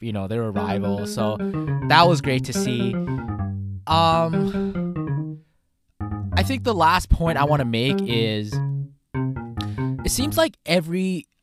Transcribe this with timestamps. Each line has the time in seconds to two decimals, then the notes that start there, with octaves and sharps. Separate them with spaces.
0.56 G#3
0.70 G3
0.84 G3
0.98 G#3
1.19 G#3
1.40 G3
1.54 D#3
1.67 C#3
1.82 C3
2.03 C#3
2.24 A#2
2.34 C3
2.44 A#2
2.55 G3
2.65 G#3
2.80 G3
2.93 F3
3.07 C3
3.18 A#2
3.28 G#2
3.39 G2
3.91 G2
4.12 A#2
4.33 G3
4.54 G3
4.75 F3
4.96 D#3
5.07 C#3
5.17 D#3
6.01 G#2
6.11 G#2
6.22 G2
6.32 F2
6.43 G2
7.26 A#2
7.37 C3
7.47 C#3
7.58 A#2
7.89 G3
8.10 C3
8.52 C#3
9.15 C3
9.36 A#2
9.57 G#2
9.78 C3
9.99 A#2
10.20 G#2